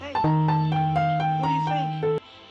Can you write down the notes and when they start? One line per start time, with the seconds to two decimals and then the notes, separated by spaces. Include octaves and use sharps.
0.15 A5
0.24 D#3 A#5
0.48 A5
0.72 G5
0.96 F5
1.20 G5
1.43 A#5
1.67 G5
2.03 A4